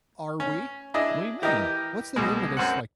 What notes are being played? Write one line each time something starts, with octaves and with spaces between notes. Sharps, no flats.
C#4
D4 E4 G#4 D#5
E3 G4 A#4 D#5
C2 B2 G#3
F#2 C4 F#5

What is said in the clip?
are- we? What do you mean? What's the name of this like